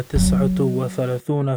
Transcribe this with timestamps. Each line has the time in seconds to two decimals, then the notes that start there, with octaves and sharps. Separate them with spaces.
0.15 F#3